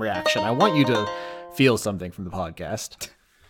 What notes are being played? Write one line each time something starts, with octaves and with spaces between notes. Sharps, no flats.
D#4
D#5
D#4
D#4 C5
D#4
C5
F3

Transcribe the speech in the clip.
reaction, I want you to feel something from the podcast.